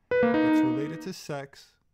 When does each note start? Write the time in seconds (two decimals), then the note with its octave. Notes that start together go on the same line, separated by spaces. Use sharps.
0.11 B4
0.23 A#3
0.34 D#4